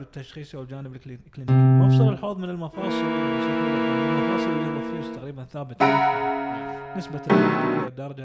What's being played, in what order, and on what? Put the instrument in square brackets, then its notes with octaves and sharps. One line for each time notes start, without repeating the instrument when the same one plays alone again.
[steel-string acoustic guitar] C3
[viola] E3 A#3
[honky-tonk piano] C#3 E5 F#5 A#5 B5 D7
B2 D3 D#3 F#3 G3 A3